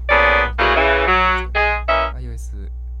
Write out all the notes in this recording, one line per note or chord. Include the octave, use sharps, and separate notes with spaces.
A#2 B3 C#4 G#4 A4 D5
E3 F#3 G3 A3 A#3 G#4
C#3 E3
F#3
G#3 G#4
E3 A#3 C#4 D#5 E5